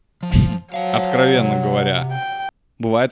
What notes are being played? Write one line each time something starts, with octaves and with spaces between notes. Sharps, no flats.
F3
F#3 C5 F5
C3
G5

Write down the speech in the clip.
откровенно говоря, бывает